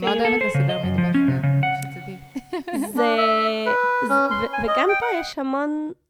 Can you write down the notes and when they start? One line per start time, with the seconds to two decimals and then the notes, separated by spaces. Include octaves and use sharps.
0.07 G#4
0.25 A4
0.41 C5
0.54 C#3
0.69 D#5
0.83 F#2
0.98 F3
1.14 C#4
1.28 C3
1.43 C#3
1.63 F#5
2.97 D4
3.17 E5
3.66 B4
4.09 C#4
4.31 C6
4.53 G#5
4.68 D#5
4.89 G5
5.02 F#5